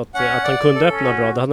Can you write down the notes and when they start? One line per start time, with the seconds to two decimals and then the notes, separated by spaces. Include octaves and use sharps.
0.14 C#4 F#5
0.44 D5
0.75 A4
0.89 C#4
1.04 F#4